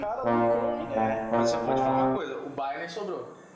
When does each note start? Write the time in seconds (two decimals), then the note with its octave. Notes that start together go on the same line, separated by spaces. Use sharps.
0.25 A#2
0.96 A2
1.32 A#2
1.68 C3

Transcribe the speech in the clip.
cara lucrou, hein? É. Mas você pode falar uma coisa, o Bayern sobrou.